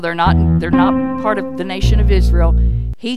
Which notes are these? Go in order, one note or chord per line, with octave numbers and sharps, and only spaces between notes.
E2
C4
A#1